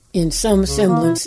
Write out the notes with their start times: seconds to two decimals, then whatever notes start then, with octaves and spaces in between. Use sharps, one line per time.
0.17 D#1
0.51 C2
0.65 C#3
0.87 D#3 A#3
1.03 B2 E4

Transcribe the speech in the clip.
in some semblance